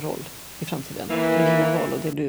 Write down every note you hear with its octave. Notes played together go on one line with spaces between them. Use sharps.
E3 A#3